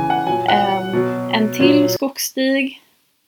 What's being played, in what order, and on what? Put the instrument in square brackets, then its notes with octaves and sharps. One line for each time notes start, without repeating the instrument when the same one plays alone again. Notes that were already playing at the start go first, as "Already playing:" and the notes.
Already playing: [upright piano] C#3 E3 G#5
F#5
F#3 G#5
A#2
F#5
B2 F#3
A#2 F#3